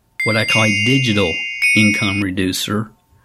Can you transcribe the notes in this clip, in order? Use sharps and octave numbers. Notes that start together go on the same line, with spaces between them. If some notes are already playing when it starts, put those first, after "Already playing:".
C7
C#7 D#7 F7
C#7 D#7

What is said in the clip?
what I call a digital income reducer,